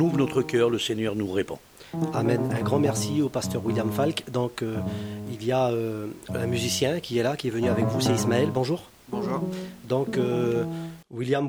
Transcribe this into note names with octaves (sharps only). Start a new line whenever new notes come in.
E3
D#3
E3
D#3
C#3
C#3
C3
A2
G#2
G#2
A2
G#2
F#2
G#2
F#2
G#2
F#2
F#2
G#2
A2
C3
A2
G#2
G#3
F#3
E3
F#3
A3
F#3
G#3
E3
G#3
E3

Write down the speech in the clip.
ouvre notre cœur, le Seigneur nous répond. Amen. Un grand merci au pasteur William Falk. Donc, euh, il y a euh, un musicien qui est là, qui est venu avec vous, c'est Ismaël. Bonjour. Bonjour. Donc, euh, William,